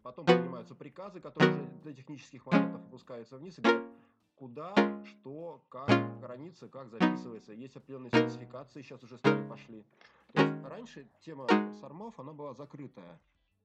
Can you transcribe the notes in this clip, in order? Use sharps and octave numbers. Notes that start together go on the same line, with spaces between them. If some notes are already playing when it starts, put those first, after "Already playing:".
F3 B3 F#4 B4
D#3 F#3 B3 F#4 A#4
F3 G#3 C#4
A#3 C#4 F4 A#4
G#3 C#4 F4 A#4
A#2 G#3 C#4 F4
F#3 B3 D#4
B2 A#3 D#4 A#4
C#3 G#3 D#4 A#4
D#3 G#3 C#4 F#4 A#4
G#3 D#4 F#4 A#4